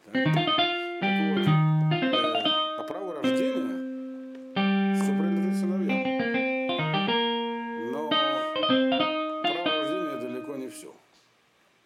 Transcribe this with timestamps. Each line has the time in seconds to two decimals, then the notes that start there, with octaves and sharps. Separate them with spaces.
0.15 C4
0.26 D#3 D#4
0.36 F4 F5
0.47 D#4 D#5
0.58 F4 F5
1.02 G3 G4
1.37 F4
1.47 D#3 D#4
1.91 F4 F5
2.02 C4 C5
2.13 D#4 D#5
2.24 D#5
2.35 F5
2.45 D#4 D#5
3.24 C4 C5
4.56 G3 G4
5.89 C4
6.05 C4
6.20 A#3
6.34 C4
6.69 F4
6.79 D#3 D#4
6.93 G3 G4
7.08 A#3 A#4
8.11 D#4 D#5
8.56 C5
8.63 D#5
8.70 C4 C5
8.92 F5
9.00 D#4 D#5
9.44 F4 F5
9.66 D#4 D#5